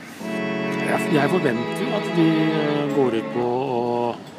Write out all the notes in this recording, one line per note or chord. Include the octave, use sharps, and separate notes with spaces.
C#3 F#3 A3 E4
E3 A3 E4 G#4
D3 A3 C#4